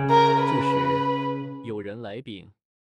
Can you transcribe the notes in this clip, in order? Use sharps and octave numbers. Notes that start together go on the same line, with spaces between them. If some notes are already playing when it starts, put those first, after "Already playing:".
Already playing: C#3
A#4
B4